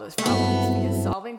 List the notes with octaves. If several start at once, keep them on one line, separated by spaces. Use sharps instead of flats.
A3
G2 F#3 B3 C4 E4 A4